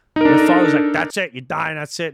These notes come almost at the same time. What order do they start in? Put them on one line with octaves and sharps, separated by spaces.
D#4 A#4 D4 A4